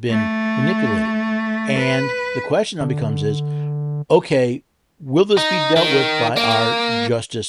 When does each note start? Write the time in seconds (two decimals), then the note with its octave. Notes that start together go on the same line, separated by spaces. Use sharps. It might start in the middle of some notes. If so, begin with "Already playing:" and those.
0.11 A3
1.78 B4
2.81 D3
5.37 D#4
5.76 D#3
6.36 A#3